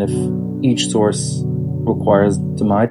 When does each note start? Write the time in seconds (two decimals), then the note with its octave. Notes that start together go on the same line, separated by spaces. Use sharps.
0.03 F#2 B2 D3 F#3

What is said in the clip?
if each source requires Demai